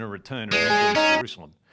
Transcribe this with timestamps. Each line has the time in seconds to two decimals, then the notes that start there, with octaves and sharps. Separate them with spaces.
0.52 E2 G#3
0.70 G#4
0.95 C#4 D#4